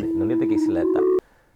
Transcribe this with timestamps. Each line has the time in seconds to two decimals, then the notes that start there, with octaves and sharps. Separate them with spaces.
0.03 E4
0.19 E4
0.34 E4
0.50 D#4
0.66 E4
0.81 F#4
0.97 A4